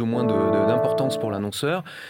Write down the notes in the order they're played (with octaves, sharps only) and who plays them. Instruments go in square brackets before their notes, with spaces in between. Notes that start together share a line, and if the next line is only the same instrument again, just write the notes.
[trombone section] A2 E3 A3 D4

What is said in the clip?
ou moins d'importance pour l'annonceur,